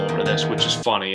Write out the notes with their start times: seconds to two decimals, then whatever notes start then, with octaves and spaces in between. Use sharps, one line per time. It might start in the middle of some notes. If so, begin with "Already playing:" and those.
Already playing: D#3 A#3
0.09 E2
0.26 D#3
0.42 E2
0.58 A#2